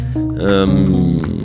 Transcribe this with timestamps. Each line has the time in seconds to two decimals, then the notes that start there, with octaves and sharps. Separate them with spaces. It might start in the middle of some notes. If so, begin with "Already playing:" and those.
Already playing: C#2 B2
0.16 D#4
0.67 C#2 C#3 F3 C#4
0.94 B3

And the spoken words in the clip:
um,